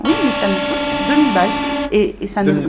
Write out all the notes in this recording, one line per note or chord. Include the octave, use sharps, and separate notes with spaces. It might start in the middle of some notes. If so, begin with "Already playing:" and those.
C#4 D4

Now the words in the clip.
Oui, mais ça nous coûte 2000 balles. Et, et ça 2000 nous.